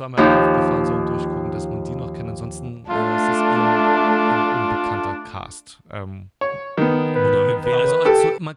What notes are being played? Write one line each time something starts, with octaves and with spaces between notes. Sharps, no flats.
D#2 F3 D#4
A3 D4 F4
C#5
D#3 B3
B4
B4
G4 A4 E6